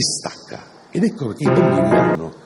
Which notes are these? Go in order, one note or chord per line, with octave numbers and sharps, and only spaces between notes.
C3 F3 G3
E4
B2 F3 A#3 D#4 F4 G#4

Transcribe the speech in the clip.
stacca ed ecco che i bambini hanno